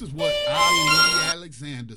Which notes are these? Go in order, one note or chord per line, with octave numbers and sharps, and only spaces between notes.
D5
C6
F6